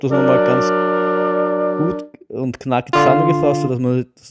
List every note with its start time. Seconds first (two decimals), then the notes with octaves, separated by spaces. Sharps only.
0.11 F#3 D4 A#4 D5
2.93 D3 F4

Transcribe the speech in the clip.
das nochmal ganz gut und knackig zusammengefasst, sodass man,